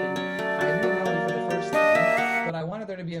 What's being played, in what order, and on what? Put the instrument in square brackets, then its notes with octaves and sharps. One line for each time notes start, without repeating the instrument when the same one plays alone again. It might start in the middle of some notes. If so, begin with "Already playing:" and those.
Already playing: [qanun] F#3 [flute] D5
[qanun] C#4
A3
F#4
F#3
A#3
A#3
G4
[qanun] D4 [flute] D#5
[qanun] A#3 [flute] E5
[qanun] A#3 [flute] F#5